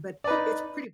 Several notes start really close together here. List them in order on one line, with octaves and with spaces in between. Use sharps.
D5 B4 D#4